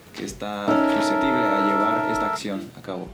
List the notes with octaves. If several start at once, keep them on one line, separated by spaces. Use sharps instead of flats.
C#4 D#4 A4 A#4 E5